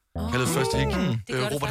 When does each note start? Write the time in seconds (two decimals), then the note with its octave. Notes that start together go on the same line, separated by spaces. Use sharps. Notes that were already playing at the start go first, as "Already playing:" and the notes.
0.16 E2
0.32 C#6
0.46 E3
0.59 G4
0.73 C#2
0.93 F#3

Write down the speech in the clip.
Oh. Kaldet første hik. gør Øh, det Robert faktisk.